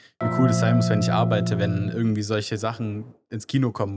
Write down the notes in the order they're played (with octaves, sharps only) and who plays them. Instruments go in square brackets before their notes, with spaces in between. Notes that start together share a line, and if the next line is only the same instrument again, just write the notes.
[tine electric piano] A#2 F3 E5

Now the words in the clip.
wie cool das sein muss, wenn ich arbeite, wenn irgendwie solche Sachen ins Kino kommen